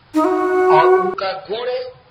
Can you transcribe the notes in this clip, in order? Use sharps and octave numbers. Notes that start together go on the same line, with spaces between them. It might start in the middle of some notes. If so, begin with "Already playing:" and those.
D#4
F#4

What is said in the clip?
और उनका गुण